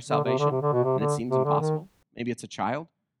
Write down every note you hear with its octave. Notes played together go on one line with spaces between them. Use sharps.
D3
C3
D3
C3
D3
B2
C3
D3
C3
D3
D#3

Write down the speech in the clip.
salvation and it seems impossible, Maybe it's a child